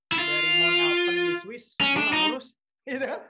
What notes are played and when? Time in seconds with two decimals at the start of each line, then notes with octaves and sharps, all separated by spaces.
0.12 E4
0.19 F4
1.81 C#4
1.97 D4
2.13 D#4